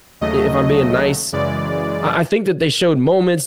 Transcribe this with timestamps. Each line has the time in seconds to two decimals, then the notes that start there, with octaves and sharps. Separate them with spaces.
0.21 D#2 C#3 F#3 A3 D#5
1.32 F#2 C#3 E3 G#3 D5